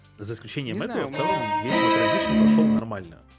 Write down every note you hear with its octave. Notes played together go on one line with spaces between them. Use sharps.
D#4
E4 C5 D#5 B5
D2